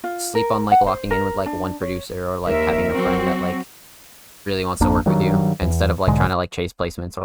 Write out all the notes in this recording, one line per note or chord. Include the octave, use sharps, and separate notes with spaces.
F4
A#4
F#5
C5
A#4
D4
C#5
D#2 A#4 E5
F#3 C4 F#4
G#1 F2 A#3 D4
G2 D#3 F#3
E2
B1 G#2 D3 G#3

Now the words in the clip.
sleep on like locking in with like one producer or like having a friend that like really wants to work with you instead of like trying to like chase placements or